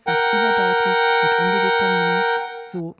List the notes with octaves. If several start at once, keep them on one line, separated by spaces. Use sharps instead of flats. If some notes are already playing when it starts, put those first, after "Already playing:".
A#4 F#5 G5